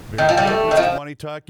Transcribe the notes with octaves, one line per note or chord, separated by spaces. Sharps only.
D#3
F3
G3
A3
D#3
F3